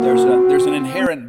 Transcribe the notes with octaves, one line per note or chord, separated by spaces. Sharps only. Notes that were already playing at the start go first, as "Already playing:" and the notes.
Already playing: A#3 F#4
C4